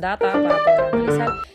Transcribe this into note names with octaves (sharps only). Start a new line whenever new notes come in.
A#4
D4
D5
E5
C5
A#3
D3
E6